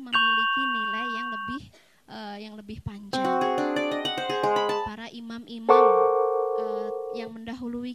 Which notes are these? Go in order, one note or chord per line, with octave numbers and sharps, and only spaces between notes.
C#6 G6 F7 F#7
C4
F#4
G#4
D4
D5
D#5
F#5
C5
G#4
G#3
B5
A5
A4 A#4 C5 F#5 C#6 D6